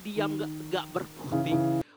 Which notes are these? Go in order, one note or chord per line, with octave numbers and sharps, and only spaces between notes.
D#3
C#3 E3
C#3 E3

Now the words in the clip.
diam gak, gak berkutik.